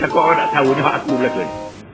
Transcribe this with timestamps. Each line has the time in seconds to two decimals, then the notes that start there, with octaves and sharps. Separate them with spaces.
0.10 A4
0.65 F#3 E4 F4
1.08 C4 D#4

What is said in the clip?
Takut orang tak tahu ni hak aku belaka ni.